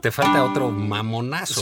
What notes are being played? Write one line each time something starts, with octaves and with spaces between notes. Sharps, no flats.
G3 D4